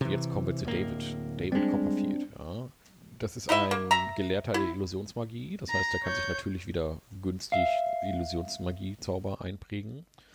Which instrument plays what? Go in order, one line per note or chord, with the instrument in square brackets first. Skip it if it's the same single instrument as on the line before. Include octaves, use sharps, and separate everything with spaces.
[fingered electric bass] C3 E3
D1 A#3
[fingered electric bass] G3 G#3 [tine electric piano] C4 D4
[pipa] D#4 E4 D#5 E5
A#3
E5 A#5
E4
[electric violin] A#5
C#5 G6
[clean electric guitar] E5 F5